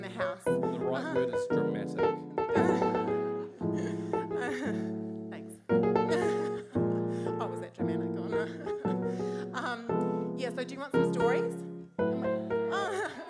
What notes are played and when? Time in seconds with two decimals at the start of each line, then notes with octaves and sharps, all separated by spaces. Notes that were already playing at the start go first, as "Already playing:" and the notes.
Already playing: A#2 F#3
0.20 C#5
0.46 C3 F3 G#3 B3 B4
0.63 A4
0.81 G#4
1.16 B4
1.33 B4
1.50 D3 F3 G#3 B3 A#4
1.98 A#4
2.03 A4
2.38 A4
2.49 A#4
2.55 A2 F#3 B3 A4
2.69 A4
2.82 A4
2.95 A4
3.08 G#4
3.61 A2 F3 G#3
4.13 A4
4.31 G#4
4.47 G#4
4.64 A2 F#3 A3
5.69 A#2 F#3 A#3 A#4
5.83 G#4
5.96 A4
6.09 A#4
6.22 G#4
6.75 A#2 F3 G#3
7.26 A4
7.79 A2 F3 A#3
8.32 A#4
8.66 G#4
8.84 A#2 F#3 B3 A4
9.02 A#4
9.19 G#4
9.88 C3 F3 G#3 B3 A4
10.93 C#3 F3 G#3 A#4
11.20 A#4
11.98 A2 F#3 A3 B4
12.24 C5
12.50 A#4